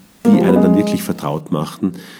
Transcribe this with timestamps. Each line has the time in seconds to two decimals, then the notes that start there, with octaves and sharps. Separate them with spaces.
0.25 A#3
0.33 F3
0.40 G3
0.48 B3
0.56 G#3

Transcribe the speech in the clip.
die einen dann wirklich vertraut machen.